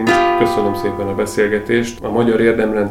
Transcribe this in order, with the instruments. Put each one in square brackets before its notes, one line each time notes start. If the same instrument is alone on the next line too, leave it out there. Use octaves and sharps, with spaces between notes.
[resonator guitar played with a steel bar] B3 F4 G4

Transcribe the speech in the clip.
most köszönöm szépen a beszélgetést a Magyar Érdemrend